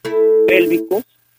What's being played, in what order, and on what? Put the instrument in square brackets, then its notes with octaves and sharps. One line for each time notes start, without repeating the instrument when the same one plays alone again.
[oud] A3 E4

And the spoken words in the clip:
pélvicos,